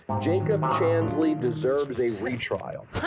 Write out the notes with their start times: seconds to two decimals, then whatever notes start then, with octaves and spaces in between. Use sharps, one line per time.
0.09 G#2 C3
0.40 D#3 F#3
0.62 C3
0.70 A2 C#3
1.01 F#3 A3 D4 F4
1.32 D#3